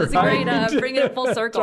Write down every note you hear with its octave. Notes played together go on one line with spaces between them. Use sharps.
C#3 F3 A3 D4 C6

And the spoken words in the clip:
It's a great, uh, bring it full circle.